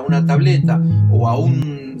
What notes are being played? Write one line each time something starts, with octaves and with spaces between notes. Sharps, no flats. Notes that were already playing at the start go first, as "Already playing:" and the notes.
E3
C#3
E3
G#2
A#2
C3